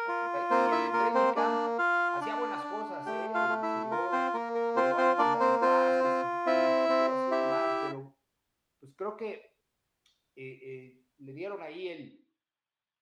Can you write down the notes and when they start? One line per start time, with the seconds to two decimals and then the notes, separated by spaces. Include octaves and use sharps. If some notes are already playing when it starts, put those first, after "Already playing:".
Already playing: A#4
0.09 F4
0.51 A#3 C4 C5
0.72 E4 E5
0.93 A#3 A#4
1.15 C4 C5
1.36 A#3 D4 D5
1.78 F4 F5
2.21 D4 D5
2.64 D4
3.06 A3 G4 G5
3.34 F4 F5
3.49 A3
3.63 E4 E5
3.91 F4 A#4
4.12 C4 C5
4.34 A#3 A#4
4.55 A#4
4.76 C4 F4 C5
4.98 C4 C5
5.19 A#3 D4 D5
5.40 C4 C5
5.61 C4 F4 C5
6.04 F4
6.46 C4 E4 E5
6.89 C4
7.31 E4 G4 E5